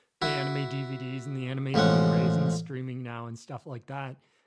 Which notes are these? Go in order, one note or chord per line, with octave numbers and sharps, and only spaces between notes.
E4 F#4
A1 F3 G#3 C#4 F#5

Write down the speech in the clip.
the anime DVDs and the anime Blu-rays and the streaming now and stuff like that.